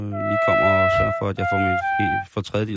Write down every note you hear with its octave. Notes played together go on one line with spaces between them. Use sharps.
E5
F5
G5